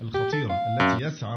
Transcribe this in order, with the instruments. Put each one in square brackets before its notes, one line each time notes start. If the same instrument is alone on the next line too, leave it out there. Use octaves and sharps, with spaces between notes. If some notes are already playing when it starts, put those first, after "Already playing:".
[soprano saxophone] G4
A4
F5
[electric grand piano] F#2